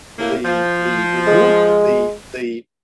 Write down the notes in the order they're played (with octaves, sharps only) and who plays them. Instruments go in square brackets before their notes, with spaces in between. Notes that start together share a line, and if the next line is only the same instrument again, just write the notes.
[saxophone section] A2 A#3
F3
[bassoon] G#3